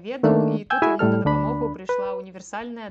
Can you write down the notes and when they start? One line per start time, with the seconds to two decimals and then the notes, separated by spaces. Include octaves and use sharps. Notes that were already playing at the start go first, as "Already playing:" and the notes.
0.23 D#3 A3 A#3 D4
0.70 G5 G#5 E6 G6 G#6
0.82 E4 F#4 G#4 E5 G#5
0.99 A2 G3 A4 F6
1.25 D2 D4 B5
1.89 B4